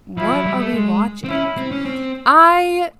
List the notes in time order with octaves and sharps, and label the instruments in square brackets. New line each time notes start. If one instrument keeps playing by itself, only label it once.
[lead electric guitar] F3 [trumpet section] E4
[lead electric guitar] F#3
G3
A3
G#3
C4
[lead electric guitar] C#4 [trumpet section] E4
[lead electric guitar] C4
C#4
C4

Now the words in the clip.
what are we watching? I